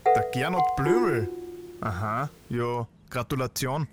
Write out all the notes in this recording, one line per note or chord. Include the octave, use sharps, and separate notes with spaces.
A4 B4 E5 F#5
F#5 C6
D#4 F4 F#4 D5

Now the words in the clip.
der Gernot Blümel. Aha, ja, Gratulation.